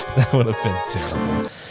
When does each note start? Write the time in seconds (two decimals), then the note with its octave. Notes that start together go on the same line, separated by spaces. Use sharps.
0.01 F#4 G#4 C5 D5
0.53 G#4 A#4 C#5 D#5 G#5 A#5
0.87 F4 A5
1.14 A2 C3 F#3 A3 D4 C5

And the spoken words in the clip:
That would have been terrible.